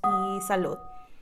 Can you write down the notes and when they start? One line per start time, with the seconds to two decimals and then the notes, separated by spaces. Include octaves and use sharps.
0.04 F#5 D#6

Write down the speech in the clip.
y salud.